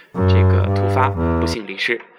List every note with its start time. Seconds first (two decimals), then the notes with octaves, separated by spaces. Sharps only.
0.15 F#2
0.66 G2
1.17 E2